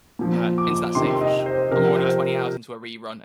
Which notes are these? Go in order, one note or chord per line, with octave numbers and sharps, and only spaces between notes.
A#2 F3
D6
C3 D#3 C6
D#5
C5
C3 F3 A#4
C5